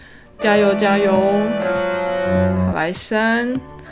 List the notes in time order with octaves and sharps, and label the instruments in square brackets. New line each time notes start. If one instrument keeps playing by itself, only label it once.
[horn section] E3 A3 D5 [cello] G#3
[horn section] F3 F#3
[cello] F#2